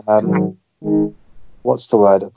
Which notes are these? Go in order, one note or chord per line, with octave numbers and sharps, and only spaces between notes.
G#2 D#3 F#3
D#3 G#3 D#4